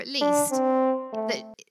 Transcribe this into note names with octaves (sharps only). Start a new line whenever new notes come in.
D4
C4
A3